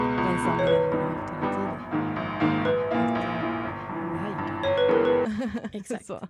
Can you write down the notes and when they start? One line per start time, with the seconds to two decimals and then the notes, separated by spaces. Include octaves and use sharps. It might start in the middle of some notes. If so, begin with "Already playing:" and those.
Already playing: C#2 B2 G#3 B3
0.18 C#2
0.43 B2 G#3 B3
0.59 C#5
0.66 G1 B4
0.92 G2 G3 B3 D#4
1.16 G1
1.42 G2 G3 B3 D#4
1.66 A#1
1.91 G#2 D#3 A#3
2.16 A#1
2.40 G#2 D#3 A#3
2.65 A#1 B4
2.91 A#2 A#3 E4
3.15 A#1
3.39 A#2 A#3 E4
3.64 G1
3.89 G2 E3
4.14 G1
4.38 G2 E3
4.63 G1 C#5
4.78 B4
4.88 G2 E3 G#3 B3 A#4
5.05 B4